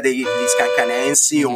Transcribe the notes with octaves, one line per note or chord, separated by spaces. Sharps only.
B4 D5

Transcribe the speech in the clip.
degli Scancanensi Mhm.